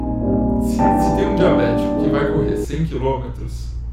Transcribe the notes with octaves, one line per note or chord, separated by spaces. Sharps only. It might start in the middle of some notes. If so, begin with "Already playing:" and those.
Already playing: A#2 G3 C4 D#4 G#5
A#2 G3 C4 D#4
E3 G3 B3 D4 G5 A5
E3 G3 B3 D4
D#3 G#3 B3 D#4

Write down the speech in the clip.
Se, se tem um diabético que vai correr 100 km,